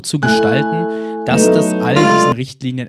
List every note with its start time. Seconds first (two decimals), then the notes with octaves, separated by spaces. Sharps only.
0.23 A3 E4 G#5 F#6
1.31 F#3 A3 B3 D#4 E7
1.97 G#3 D4 F4 A4 D5